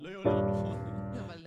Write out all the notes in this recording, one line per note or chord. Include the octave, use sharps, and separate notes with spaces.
D#1 G2 D4 C#5